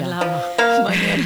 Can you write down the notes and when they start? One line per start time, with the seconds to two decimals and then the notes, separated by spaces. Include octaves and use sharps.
0.21 F3
0.58 A#3 F5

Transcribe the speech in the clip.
מעניין למה. מעניין